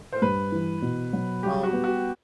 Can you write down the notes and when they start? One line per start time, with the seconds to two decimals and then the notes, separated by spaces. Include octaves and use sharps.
0.12 C5
0.22 G2 B4
0.52 E3
0.82 B2
1.13 F#3
1.43 G3 G4
1.63 F#4
1.73 B3
1.84 F#4